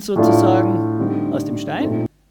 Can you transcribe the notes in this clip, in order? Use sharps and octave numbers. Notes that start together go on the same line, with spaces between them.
A2 A3 D4 F4
D3 G3 C4 D#4
A#2 A3 C4 D#4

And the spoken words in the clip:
sozusagen, aus dem Stein